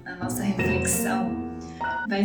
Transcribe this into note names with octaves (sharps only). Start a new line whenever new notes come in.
B1
F1 F#3 A#6 E7
A#3
E2
A#5 F#6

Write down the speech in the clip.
a nossa reflexão, vai